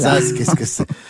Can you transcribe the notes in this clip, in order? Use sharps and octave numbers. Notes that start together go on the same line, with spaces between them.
C3 D#3 F#4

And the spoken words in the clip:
Zaz, qu'est-ce que c'est